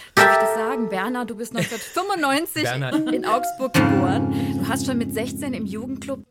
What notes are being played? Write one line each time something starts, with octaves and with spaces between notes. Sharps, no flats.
G4 A4 A#4 E5 G5 A5
D#4
F#4
F5
F2 G#2 C#3 F3